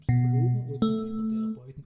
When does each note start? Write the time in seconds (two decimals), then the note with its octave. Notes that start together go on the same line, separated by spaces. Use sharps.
0.09 B2
0.82 A3